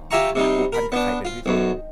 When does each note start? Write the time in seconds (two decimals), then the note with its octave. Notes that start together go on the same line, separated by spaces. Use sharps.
0.11 F4 G4 E5 G#5 A#5 C#6
0.35 C3 G3 D#4
0.73 A#4 B5
0.92 B3 D4
1.25 F4
1.46 B1 F#2